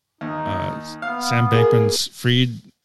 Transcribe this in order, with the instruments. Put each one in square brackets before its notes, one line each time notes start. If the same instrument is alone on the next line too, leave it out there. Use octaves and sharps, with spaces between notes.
[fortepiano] D#2 [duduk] D#4
[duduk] B3 [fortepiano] F5
[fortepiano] A#3 G#4